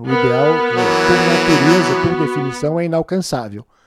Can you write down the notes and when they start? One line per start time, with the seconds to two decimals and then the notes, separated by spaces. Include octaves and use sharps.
0.10 B3 A#4
0.76 E3 F#3
1.84 F#4